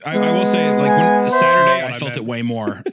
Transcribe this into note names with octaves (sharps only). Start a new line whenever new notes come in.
G#3 B3
G#5
C5 E5